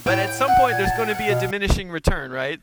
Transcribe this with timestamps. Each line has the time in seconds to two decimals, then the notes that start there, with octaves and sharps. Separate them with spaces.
0.06 A2 G5
0.27 G5
0.48 F#5
0.68 A#2 G#5
0.84 A5
0.99 G5
1.10 F5
1.14 F#5
1.29 B2 F5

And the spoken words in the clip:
But at some point, there's going to be a diminishing return, right?